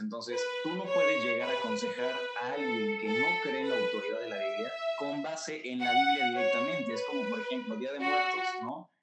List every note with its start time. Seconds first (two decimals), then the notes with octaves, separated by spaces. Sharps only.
0.30 B4
0.85 C#5
1.41 B4
1.95 B4
2.50 A4
3.05 A4
3.61 B4
4.15 E5
5.80 F#5
6.35 C#5
6.90 B4
8.01 F#4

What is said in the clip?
Entonces, tú no puedes llegar a aconsejar a alguien que no cree en la autoridad de la Biblia con base en la Biblia directamente. Es como, por ejemplo, Día de Muertos, ¿no?